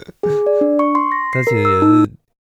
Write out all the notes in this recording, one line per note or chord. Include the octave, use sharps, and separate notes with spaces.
G#4
D5
D4
C#6
C6
A#6
C7
A#4
E6
D#4